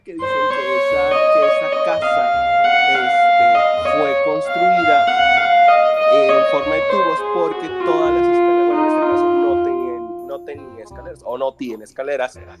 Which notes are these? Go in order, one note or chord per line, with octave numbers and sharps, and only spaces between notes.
C5
C#5
D#5
C#5
D#5
F5
F#5
F5
D#5
C#5
F5
F5
F#5
F5
D#5
D#5
C#5
C#5
C5
G#4
F#4
F4
D#4
F4